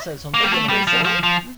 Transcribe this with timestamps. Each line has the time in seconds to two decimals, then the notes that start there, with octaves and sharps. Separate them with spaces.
0.34 A#3
0.44 G3
0.52 A3
0.69 G3
0.87 F3
1.05 F3
1.23 F3